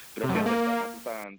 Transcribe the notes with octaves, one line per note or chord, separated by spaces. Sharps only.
C3
F#2
A3
G#2
A#3